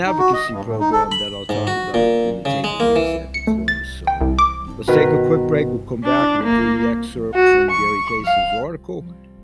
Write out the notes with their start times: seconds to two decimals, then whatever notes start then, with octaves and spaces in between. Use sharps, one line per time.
0.06 D#4
0.19 F#4
0.33 D#5
0.52 G2
0.66 A2
0.80 D#4
0.92 A4
1.12 B5
1.49 G#2
1.67 F#4
1.94 A#2
2.45 C#3
2.64 G#3
2.80 A#3
2.96 E3
3.34 C#7
3.47 A3
3.68 A6
4.07 G5
4.21 C2
4.39 D6
4.88 B2 D#3 A#4 B4
6.04 D4
6.43 A#3
7.35 F#4
7.71 C#6
8.25 F5